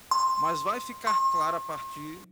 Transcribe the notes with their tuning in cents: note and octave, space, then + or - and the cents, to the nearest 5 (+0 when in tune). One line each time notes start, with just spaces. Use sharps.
C6 +10
C6 +45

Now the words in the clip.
Mas vai ficar claro a partir